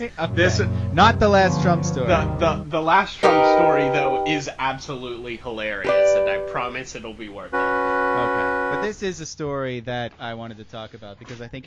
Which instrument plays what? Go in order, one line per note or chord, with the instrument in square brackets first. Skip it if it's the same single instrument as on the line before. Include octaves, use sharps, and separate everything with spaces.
[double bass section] A#1 F#2
C#2 F#2 C3
G2 D3 F3 B3 C#4
G#1 D#2 C3 D#3 G3
[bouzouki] D#4 G4 A#4 B4
[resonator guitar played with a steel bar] G4 B4 D5
[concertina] C#4 F#4 B4